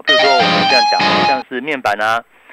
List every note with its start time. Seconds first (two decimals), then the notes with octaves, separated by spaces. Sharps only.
0.09 D#5
0.19 G5
0.24 F5
0.39 G2 F3 G#3 G5
0.70 G#5
1.00 G2 F3 G#3 G#5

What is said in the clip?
比如说我们这样讲哦，像是面板啊。